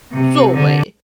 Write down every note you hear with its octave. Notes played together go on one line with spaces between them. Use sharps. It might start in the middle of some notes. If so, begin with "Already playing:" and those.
C3
D3